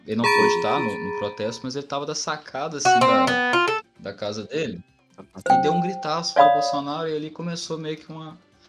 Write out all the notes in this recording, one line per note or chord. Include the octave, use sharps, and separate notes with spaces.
G#4 A#5 B5 A6 D7 D#7
F#4
C4
B3
F4
A4
C5 G5
C#5 D5 F5 B5 D#6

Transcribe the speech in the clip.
Ele não pôde Incrível, estar no, no protesto, mas ele tava da sacada, assim, da, da casa dele. E deu um gritaço fora o Bolsonaro e ali começou meio que uma,